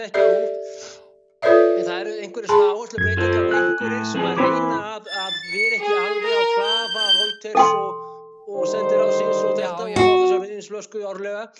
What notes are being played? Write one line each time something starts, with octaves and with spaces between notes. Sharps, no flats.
G4 A4 D5 E5
F4 A4 B4 C#5 D5 E5
G#4 G#5 A5 B5 C6
F#2 G#6
F4 A4 C5
G#5 F#6
A2
F3 C4 G#4
E3 C4 E4 B5 D6
A6
C#7
G#4
A#4
G6
G6
A4 G5 C6
D3 D#3 G3 D#4 C5
F#4